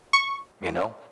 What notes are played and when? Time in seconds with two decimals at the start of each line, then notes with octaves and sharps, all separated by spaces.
0.13 C#6